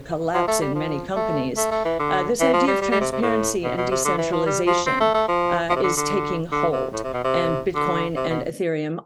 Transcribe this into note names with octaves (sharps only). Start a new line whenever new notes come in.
F3
A3
G3
F3
A3
A3
A3
E3
D3
E3
F3
G3
G3
G3
C3
C3
A2
B2
B2
C3
D3
E3
F3
G3
F3
C4
A3
A3
F3
F3
C3
D3
D3
D3
C3
A2
C3
B2
C3
D3
C3
B2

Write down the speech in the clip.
collapse in many companies, uh, this idea of transparency and decentralization uh, is taking hold and Bitcoin and Ethereum